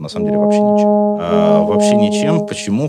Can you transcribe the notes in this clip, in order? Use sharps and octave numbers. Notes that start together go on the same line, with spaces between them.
G#3
G#3
G#3
G#3